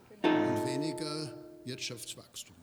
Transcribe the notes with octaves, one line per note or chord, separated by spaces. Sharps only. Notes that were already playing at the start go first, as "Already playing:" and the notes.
D#4 F4 A4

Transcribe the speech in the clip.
mhm. und weniger Wirtschaftswachstum.